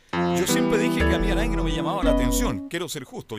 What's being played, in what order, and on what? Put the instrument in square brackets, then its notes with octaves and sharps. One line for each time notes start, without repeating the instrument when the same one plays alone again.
[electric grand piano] F2 [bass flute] F3
[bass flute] E3 [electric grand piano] G3 B3
[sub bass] D2 [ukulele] A4 C#5 D5
[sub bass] F1
[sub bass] F1 [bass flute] B3 [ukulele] C#4 D#5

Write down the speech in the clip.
Yo siempre dije que a mí Arangui no me llamaba la atención, quiero ser justo.